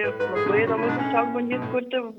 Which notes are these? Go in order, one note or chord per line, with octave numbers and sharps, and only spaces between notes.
A2 B4
G#2 B4
A2 G#4
G#2 B2
A2 C#3
A2 C#3 F#4
E4
G#2 B2
D4
A2 C#4
B2
A2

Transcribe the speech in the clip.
labai įdomu tiesiog bandyti kurti